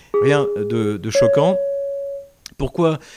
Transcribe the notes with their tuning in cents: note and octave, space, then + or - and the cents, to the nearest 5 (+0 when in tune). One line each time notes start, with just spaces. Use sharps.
G#4 -20
C#5 +10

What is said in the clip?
rien de, choquant. Pourquoi